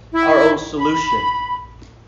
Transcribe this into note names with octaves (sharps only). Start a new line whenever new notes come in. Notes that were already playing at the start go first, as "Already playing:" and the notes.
E4
B5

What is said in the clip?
our own solution.